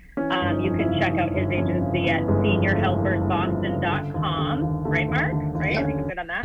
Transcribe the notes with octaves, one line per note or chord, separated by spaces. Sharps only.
E3 C#4
G1
D#4
F2
E4
C#3
E3 D#4
G1
F2 C#4
C#3
E3 B3
G1 G#3
F2 G#3
C#3 A3
E3 A#3
G1
F2
C#3
D3
D#2
D3
D#2
D3 A3
D#2
D3
D#2
D3 C#4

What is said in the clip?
Um, you can check out his agency at seniorhelpersboston.com. Right, Mark? Right? I think I'm good on that.